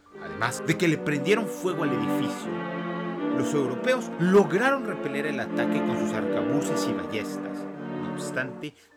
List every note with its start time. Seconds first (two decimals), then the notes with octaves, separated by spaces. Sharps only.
0.14 D#3 G#3 C4 G4
0.90 F#3 B3 D4
1.65 D3 G3 B3 D4 G4
2.42 F3 A3 C#4
3.18 E3 G3 A#3 D4
3.57 D#4
3.94 F3 A#3 C#4 D#4
4.71 F3 A3 C#4
5.47 F3 A3 D4
6.23 E3 G3 A#3 D4
6.61 D4
6.99 D#3 G3 B3 D4
7.75 D3 F#3 A#3 D4 D#4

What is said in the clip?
además de que le prendieron fuego al edificio. Los europeos lograron repeler el ataque con sus arcabuces y ballestas. No obstante,